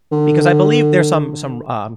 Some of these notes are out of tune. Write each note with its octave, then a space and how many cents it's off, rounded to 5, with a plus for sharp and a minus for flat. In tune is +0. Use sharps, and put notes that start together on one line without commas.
D3 +35